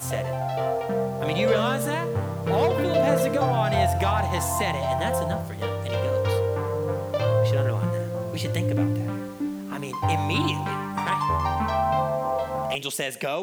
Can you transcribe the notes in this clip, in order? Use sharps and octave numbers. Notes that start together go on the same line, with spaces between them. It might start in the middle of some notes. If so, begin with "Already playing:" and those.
Already playing: F2 C3
C5 E5
F2 A5
G5
F5
E5
C3 A#4 D5
A#4
G3
C3
D5
C5
A3 A#4 D5
E3
G2
E3 A#4
C5
D4
C5 E5
E3
C5 E5
C3 E5 G5
G5
F2 F5 A5
A#5
F2 A5 C6
E3 A5 C6
C6
G5 A#5
E3
E5 G5
E3
C5 E5
G2
G2 A#4 D5
A#4
G2 C5
G2 A#4
D3
G2
D5
A2 C5
A2
F3
A2
D4
D4
G3
D4
D3
C6
G2 G5 A#5
D3
G3
D3 A#5 D6
A5 C6
E2
C6
G5 A#5
A3
E5 G5
D3 C5
E2
C5 E5
D3